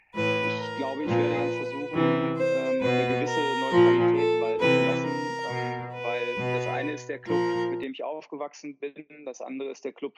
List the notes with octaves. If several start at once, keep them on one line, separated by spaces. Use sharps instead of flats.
A2 E3 B4
A#4
A#2 F3 B4
C3 E3
C5
B2 B4
A#4
A#2 F3
A4
C3 E3 B4
A#4
B2
B4
B2
A#2 F3 A#4